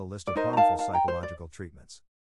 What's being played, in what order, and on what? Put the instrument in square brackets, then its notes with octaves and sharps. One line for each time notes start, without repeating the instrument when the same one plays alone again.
[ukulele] D5
D#4 A#4 C5 D#5
A#5
F5 A5
F5 A5
G5 A#5
C5
D5